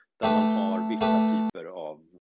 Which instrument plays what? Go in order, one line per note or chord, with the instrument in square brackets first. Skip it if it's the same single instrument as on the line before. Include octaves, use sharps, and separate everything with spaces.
[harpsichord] A3 G4 B4
A3 G4 B4